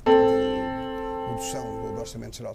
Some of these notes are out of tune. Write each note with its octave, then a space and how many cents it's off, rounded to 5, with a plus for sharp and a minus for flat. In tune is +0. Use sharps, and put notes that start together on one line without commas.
C4 +10 A4 +10